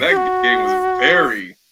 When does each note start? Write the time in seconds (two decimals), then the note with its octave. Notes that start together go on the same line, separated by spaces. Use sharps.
0.09 G4
0.16 F#4